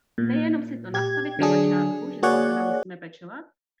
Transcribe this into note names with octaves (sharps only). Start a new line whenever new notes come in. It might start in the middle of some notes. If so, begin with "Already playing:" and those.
A#2
G4 G#6
D3 F#3 D4 G#4
A#3 F#4 G#4 C#5 D5 F#5